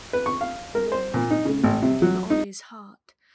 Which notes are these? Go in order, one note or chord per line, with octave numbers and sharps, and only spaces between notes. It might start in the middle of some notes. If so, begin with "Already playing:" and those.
B4
C#6
F5
A#4
C5
A#2
D#4
C#3
A1
C3
F#3
D#4